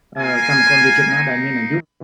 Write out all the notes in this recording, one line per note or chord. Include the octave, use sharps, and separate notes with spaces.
A#3 F4 G#5
A#3 D#4